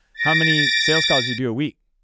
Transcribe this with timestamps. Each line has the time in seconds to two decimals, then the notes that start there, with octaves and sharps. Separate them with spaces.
0.14 A6 A#6 D7